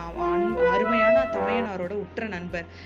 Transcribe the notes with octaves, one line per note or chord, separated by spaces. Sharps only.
F4
B4
E5
G2